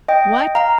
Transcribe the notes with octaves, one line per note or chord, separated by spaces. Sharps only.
D#5 G5
F5 A#5